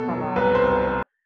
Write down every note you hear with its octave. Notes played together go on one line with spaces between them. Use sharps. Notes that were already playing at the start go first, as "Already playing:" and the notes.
Already playing: B2 A4
F#3
C2 B4
C5
C2
C5